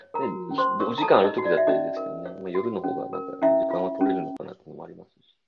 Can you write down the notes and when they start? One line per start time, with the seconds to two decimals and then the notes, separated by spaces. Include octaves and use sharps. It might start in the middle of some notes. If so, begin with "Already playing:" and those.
Already playing: C#5
0.14 A#4 A#5
0.22 F#4
0.51 C#4
0.58 C5 C6
0.80 A#4 C#5 C#6
0.98 A#5
1.02 A4 A5
1.10 C#5
1.24 D#4 D#5
1.38 F#4
1.45 D5
1.57 E5
1.67 C#4 D#4 D#5
1.97 A#4
2.25 C#5
2.55 F#4
2.84 C#4
3.13 A#4
3.42 C#4 E4 E5
3.71 F4
4.01 C#4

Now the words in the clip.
ね、ひお時間ある時だったらいいですけどね、まあ、夜の方がなんか時間は取れるのかなっていうのもありますし。